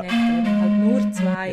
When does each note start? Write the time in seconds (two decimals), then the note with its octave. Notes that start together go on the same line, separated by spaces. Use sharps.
0.10 A#3
0.45 G#3
1.16 F#3